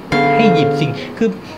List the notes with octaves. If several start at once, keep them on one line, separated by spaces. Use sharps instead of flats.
D3 B3 C#4 G#4 A4 F5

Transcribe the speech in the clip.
ให้หยิบสิ่งคือ